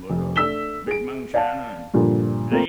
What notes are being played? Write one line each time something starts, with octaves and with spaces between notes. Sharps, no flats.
F1
A3 D4 E6 B6 E7 G7
G#4 D7
D5 F5 A5
G2 A#2 D3 F3
A3 A#3 C4 F4 A#4